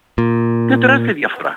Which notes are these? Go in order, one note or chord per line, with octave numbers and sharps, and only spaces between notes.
A#2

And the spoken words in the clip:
Είναι τεράστια διαφορά.